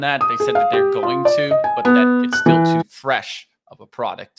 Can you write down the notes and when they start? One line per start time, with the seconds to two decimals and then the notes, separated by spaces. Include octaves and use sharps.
0.21 D#6
0.40 G#4
0.55 F5
0.73 G4
1.03 F4
1.25 D5
1.51 D#5
1.64 G#5
1.85 B3
2.33 F#6
2.46 E3